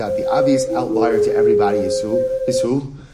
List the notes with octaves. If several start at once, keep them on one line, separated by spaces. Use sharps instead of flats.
C5
E4
A4
G#4
C5